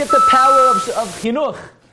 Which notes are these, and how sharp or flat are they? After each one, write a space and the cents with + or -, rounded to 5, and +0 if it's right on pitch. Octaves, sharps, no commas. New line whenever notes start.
E6 -10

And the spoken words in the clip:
at the power of, of chinuch.